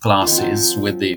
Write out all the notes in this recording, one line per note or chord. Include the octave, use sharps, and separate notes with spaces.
F4
D#3
C4
F#3
F3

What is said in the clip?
classes with the